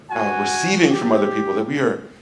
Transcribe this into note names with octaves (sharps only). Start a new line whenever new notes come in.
F#4 F#5 G#5
G4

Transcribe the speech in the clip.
uh, receiving from other people, that we are